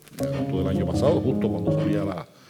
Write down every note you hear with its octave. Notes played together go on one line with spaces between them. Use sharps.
C#3 C#5
C#3
F2
F3
G#2 D5
G#2
G#3
G#2
D#3 C#5
D#3